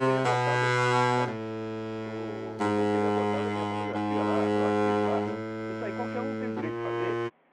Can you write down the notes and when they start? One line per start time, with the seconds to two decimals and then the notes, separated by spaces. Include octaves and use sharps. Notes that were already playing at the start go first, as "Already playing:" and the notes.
Already playing: C3
0.25 B2
1.26 A2
2.60 G#2
3.93 G#2
5.27 A2
6.56 B2
6.61 A#2